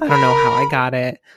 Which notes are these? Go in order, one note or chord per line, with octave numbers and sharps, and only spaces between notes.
A#4 B5